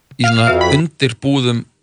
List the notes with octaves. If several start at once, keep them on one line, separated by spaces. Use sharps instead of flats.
F5
F2 F#4 B4 E5
B5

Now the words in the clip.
í svona undirbúðum